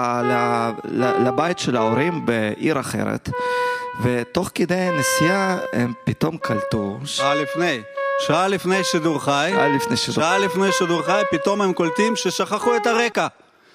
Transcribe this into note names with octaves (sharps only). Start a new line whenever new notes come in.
G#4
G4
A4
B4
C5
C#5
C#5
C#5
C5
A#4
B4
C5
C#5
B4
G#4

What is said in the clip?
ל, ל, לבית של ההורים בעיר אחרת, ותוך כדי נסיעה הם פתאום קלטו... שעה לפני. שעה לפני שידור חי, שעה לפני שידור, שעה לפני שידור חי, פתאום הם קולטים ששכחו את הרקע.